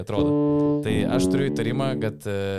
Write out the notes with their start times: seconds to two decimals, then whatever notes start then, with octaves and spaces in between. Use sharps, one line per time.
0.18 D3
0.88 F1
1.13 F#2
1.47 D2